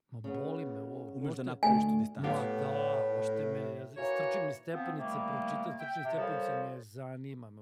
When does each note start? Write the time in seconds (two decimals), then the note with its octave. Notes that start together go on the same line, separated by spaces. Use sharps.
0.24 C#3 B3
1.63 D2 A3 G#5
2.24 A2 B3 G4 F5
3.97 E3 A#3 D#4 F#4 C#5
4.72 F3 B3 C4
4.98 C3 D#3 G3 A3 A#3
5.79 E5 G5
6.03 C3
6.17 A#2 F3 G3 A4 C5 C#5